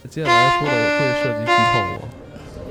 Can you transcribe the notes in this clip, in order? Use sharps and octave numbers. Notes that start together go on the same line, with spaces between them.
F4
D4
F4